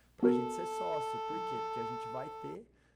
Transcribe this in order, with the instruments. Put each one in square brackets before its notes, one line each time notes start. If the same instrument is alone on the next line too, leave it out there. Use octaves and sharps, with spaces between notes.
[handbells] B3 F#4 A#4 [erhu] A4